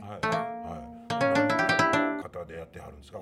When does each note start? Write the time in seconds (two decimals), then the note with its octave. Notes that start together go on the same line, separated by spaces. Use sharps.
0.23 A3
0.32 A#3
1.10 A#3
1.21 C#4
1.35 D4
1.50 E4
1.59 G4
1.69 G4
1.79 E4
1.93 D4